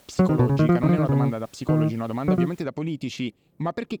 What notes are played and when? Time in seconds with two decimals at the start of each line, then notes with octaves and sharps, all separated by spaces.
0.19 F#3
0.29 D#3
0.39 B2
0.49 C#3
0.59 D#3
0.69 F3
0.83 D#3
0.89 F3
0.98 D#3
1.09 C#3
1.69 D#3
2.28 F#3
2.38 F3